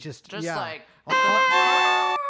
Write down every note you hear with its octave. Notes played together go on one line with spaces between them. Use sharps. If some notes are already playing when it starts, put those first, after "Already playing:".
C5
F#4 A5